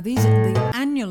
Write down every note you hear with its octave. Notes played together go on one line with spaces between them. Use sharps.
A2
B2